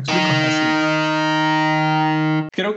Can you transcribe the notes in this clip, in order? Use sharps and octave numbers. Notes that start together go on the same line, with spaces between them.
D#3 D#4